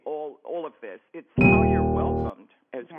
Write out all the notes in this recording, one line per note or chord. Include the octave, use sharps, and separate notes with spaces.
D#1 D#7